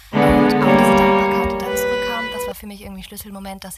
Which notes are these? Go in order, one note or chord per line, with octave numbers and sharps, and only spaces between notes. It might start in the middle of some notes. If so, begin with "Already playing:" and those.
D3 G#3 B3
G3 A#3 C#5
B4